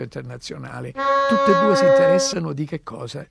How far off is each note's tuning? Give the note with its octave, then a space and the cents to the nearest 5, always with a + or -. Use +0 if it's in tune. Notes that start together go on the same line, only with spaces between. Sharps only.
C#4 -5
C#4 -35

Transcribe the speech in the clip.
internazionale. Tutte e due si interessano di che cosa?